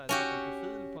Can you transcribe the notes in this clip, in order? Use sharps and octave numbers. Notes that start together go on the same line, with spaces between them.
C#4 F#4 G4